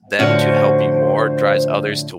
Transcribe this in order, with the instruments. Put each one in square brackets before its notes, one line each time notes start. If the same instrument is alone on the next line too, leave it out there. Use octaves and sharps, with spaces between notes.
[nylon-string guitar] A2 D3 F3 [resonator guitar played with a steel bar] C#4 F#4 [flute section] C5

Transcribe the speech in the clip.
them to help you more, drives others to